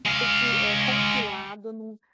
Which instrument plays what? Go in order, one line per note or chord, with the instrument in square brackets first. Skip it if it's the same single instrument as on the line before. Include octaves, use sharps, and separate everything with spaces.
[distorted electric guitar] G#3 F5